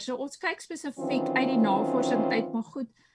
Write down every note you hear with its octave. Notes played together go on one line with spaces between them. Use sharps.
D#3 E3 F#3 C4 C#4 F4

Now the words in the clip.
So ons kyk spesifiek uit die navorsing uit, maar goed,